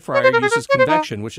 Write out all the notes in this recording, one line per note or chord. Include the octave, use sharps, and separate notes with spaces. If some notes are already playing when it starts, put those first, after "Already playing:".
C#5
C5
A#4
G#4
A#4
C#5
C5
D#4